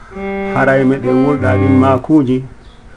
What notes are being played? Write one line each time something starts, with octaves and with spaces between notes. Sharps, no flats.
G3
C4
G2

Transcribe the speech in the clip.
haray meɗe wulɗa ɗin makuji